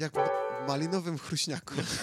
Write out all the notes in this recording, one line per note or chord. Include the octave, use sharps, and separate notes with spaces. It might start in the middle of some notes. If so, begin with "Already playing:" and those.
G4 A4 B4 C#5 G5